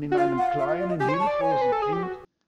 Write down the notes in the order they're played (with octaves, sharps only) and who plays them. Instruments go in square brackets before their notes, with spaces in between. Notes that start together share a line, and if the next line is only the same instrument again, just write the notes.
[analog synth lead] F#4
[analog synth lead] F4 [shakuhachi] F5
[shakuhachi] F#5
E5
D#5
D5
D#5
[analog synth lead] G4 [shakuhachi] G#5
[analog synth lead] C5
C#5
[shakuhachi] A5
[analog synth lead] D5
[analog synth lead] C#5 [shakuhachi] G#5
[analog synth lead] C5
B4
A4
G#4
G4
F#4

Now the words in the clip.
in einem kleinen, hilflosen Kind